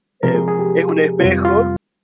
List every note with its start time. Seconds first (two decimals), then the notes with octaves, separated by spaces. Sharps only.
0.23 C3 F3 G#3 A#4
0.35 G#4
0.48 G#4
0.59 G4
1.20 F2 C3 G3 F4
1.45 F4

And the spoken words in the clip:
eh, es un espejo